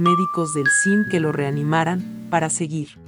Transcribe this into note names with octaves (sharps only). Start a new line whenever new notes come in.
D6
G#6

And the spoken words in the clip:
médicos del CIM que lo reanimaran, para seguir.